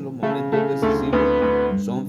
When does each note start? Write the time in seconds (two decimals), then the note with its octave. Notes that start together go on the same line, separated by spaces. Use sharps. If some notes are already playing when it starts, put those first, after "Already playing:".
0.23 C#3 A3
0.52 C#3 A3
0.82 D2 A3
1.13 D2 B3
1.42 D2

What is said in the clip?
los momentos decisivos son